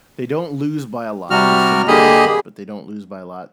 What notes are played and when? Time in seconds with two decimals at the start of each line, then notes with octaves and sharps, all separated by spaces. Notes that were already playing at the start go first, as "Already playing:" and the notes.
1.31 C3 G3 F#4 F6
1.88 D3 A#3 G4 G#4 D#5 B5
2.28 G#4